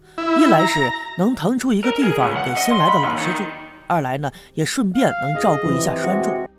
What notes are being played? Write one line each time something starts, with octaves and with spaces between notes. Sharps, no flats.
E4
E4
A#5
A#4
G#4
C#2
F#5
D#5
C6
B5
D#2
D#3
F5
G#4 D#5
C3 E3
G#3 F#4